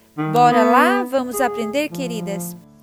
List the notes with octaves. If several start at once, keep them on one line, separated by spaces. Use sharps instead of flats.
D#3
B3
G#4
F3